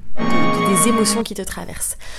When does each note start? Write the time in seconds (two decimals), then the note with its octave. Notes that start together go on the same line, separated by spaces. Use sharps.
0.17 C#2 A#2 C#3 C4 G#4 A#4 D#5 C#6
0.78 G#3 G#4 A#4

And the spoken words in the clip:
des émotions qui te traversent.